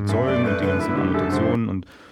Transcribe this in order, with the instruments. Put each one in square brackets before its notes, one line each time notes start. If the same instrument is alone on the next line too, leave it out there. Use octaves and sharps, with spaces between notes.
[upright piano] F#2 [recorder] E5
[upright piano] A3 [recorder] D5
[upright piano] A3 [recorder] B4
[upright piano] D3 [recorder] B4
[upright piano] F#2 [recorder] E4
[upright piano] D3 [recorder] G4
[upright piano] F#2 [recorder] A4
[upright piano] D3 [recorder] C5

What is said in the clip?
erzeugen mhm. und die ganzen Annotationen und